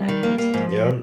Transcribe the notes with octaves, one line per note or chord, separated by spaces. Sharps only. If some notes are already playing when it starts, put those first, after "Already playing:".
Already playing: G3
D#3
A#3
A#3
G#2 F3